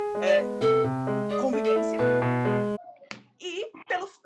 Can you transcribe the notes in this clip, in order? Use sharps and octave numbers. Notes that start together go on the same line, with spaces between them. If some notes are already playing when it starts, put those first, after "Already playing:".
Already playing: G#4
G#3
D5
B3
C3 A4
C3
G#3
G#4 D5
A3
A4
E4
B2 B4
B2
G#3